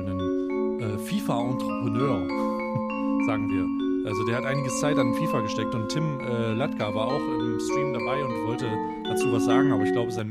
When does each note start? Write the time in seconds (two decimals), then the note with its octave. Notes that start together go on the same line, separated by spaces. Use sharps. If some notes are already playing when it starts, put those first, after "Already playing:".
Already playing: C#4 C#5 C#6
0.19 F#4
0.50 A3
0.79 A3
1.09 C#4
1.39 A3 C5 C6
1.69 C#4 D#5 D#6
1.93 D#6
1.99 F4 C#5 C#6
2.29 A3 C5 C6
2.60 A3
2.90 C#4
3.20 A#3
3.50 C#4
3.79 F#4
4.10 A#3 C#6
4.21 C6
4.32 C#5 C#6
4.40 A#3
4.55 C5 C6
4.70 C#4
4.95 C#6
4.99 A3 C5 C6
5.30 C4
5.60 F4
5.90 A3
6.20 A3
6.50 C4
6.80 A#3 C5 C6
7.10 D#4 A#4 A#5
7.40 F#4
7.69 A#3 C#5 C#6
7.99 A#3 C5 C6
8.30 D#4 A#4 A#5
8.51 F#5
8.59 F#3 A4 A5
8.90 A3
9.05 F#4 F#5
9.20 C#4
9.50 F#3 F#4 F#5
9.80 F#3